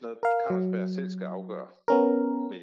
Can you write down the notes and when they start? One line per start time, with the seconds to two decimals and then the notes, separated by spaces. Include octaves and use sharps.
0.23 A#4 F5
0.50 F#3
1.88 B3 C#4 A#4